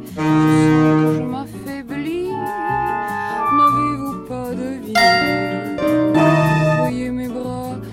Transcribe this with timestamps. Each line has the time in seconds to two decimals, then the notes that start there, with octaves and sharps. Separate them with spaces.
0.18 D#3
2.27 G#3 G#5 A5
3.37 D6
4.95 F5 A#5
5.21 D4
5.78 D#4 C5 D5
6.14 D#3 D#4 E4 F#4 D#5 A5